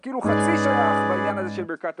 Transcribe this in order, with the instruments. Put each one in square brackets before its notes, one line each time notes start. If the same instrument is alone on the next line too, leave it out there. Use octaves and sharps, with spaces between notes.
[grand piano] G#2 [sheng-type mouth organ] C#4 G#4 B4 D5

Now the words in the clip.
כאילו חצי שייך בעניין הזה של ברכת